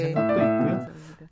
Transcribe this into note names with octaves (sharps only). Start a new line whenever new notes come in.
A2 E5
D5
A2 E5
B2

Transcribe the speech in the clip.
생각도 있고요. 감사합니다.